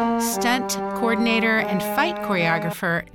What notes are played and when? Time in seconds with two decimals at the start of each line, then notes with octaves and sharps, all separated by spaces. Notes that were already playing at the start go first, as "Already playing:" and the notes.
Already playing: A#3
0.34 G3
1.57 G#3
2.39 G#3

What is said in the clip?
stunt coordinator and fight choreographer